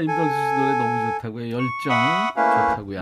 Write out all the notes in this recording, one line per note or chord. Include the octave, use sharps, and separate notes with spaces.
A4 G#5
C#6
E5 F#5 B5 C#6 D#6
A3 A#3 C#4 E4 B4 F5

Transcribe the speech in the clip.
임병수 씨 노래 너무 좋다고요. 열정 좋다고요.